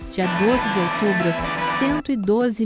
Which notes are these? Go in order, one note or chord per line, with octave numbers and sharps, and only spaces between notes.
E2 D4
A3
D3 B3
D4
E2
A3
E2 E5
D3 D5
B4
E2 D5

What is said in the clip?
dia 12 de outubro, 112